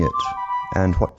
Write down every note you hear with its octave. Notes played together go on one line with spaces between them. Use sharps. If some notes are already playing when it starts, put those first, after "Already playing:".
C6
D6
G5
B5
B5